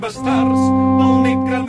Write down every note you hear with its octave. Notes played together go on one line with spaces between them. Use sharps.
G2 C4